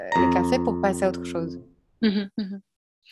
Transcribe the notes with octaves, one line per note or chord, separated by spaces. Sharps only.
F2 A#5